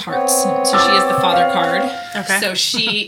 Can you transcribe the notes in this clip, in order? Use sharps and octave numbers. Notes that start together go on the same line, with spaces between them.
B3 C4 C#5
D6 E6 A6
F5